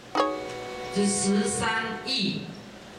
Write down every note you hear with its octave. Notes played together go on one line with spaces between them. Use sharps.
D#4 F#4 G#4 B4 C#5